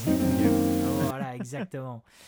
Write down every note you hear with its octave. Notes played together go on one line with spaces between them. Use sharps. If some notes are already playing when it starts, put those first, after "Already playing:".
F#2 C4 D#4
C4
F#2
C4
D#3 A#3